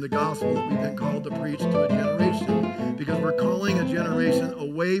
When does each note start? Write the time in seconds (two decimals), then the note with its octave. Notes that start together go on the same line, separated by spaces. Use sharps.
0.12 D3 G#3 A4
0.41 B2 G#3 G#4
0.56 A4
0.71 C3 G#3 C5
1.01 D3 F3 A3
1.30 C3 E3 A3
1.53 C5
1.59 D3 F3 A3 B4
1.74 D5
1.89 C3 G#3 C5
2.04 D5
2.19 A2 F3 G#3 A4
2.41 F4
2.48 A2 F3 A3 G#4
2.63 F4
2.78 B2 A3
3.07 A2 F3 A3 B4
3.38 B2 G#3
3.67 A2 F3 A3 B4
3.82 C4
3.96 D3 F3 G#3 A3
4.11 B3
4.26 A2 E3 A3 C4